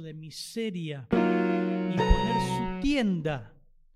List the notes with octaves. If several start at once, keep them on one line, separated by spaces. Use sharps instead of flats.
F#3 A#3 D#4 F4
C2 A4 B4 A#5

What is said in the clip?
de miseria y poner su tienda